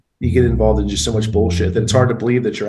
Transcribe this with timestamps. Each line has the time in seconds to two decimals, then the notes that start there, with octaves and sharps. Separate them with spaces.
0.23 F2
0.47 B1
0.95 D1
1.13 A2
1.33 F2
1.78 A#2
1.90 G#2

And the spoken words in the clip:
you get involved in just so much bullshit that it's hard to believe that you're